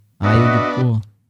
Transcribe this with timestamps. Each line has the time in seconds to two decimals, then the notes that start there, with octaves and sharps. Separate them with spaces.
0.23 B3 D4 F#4 D#5 E5